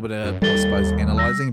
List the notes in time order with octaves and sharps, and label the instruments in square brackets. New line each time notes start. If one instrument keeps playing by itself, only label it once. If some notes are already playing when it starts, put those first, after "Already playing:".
[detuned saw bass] F#2
[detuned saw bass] E3 [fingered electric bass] G3 [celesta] A4 A6 G7
[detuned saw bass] D#2
[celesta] E6 A#6